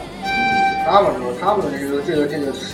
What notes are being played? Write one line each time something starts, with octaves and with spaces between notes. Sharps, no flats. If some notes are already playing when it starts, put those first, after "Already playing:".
G5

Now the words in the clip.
他们说他们的这个这个这个